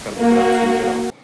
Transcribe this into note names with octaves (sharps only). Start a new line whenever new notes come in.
A#3 F#4